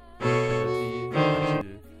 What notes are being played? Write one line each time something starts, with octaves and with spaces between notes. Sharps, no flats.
B2 A4 C#5
F#4
D3 D#3 C5